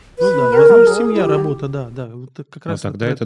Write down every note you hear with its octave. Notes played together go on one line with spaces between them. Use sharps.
B4
A#4
G#4
E4
G4